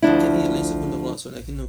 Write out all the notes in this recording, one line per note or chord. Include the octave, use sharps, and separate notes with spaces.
D2 F3 D4 E4